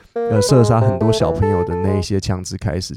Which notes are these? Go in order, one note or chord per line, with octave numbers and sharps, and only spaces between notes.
A#3
B4
G#3
C3
A3
E3
A4
A4
G#3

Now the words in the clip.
呃射杀很多小朋友的那一些枪支开始？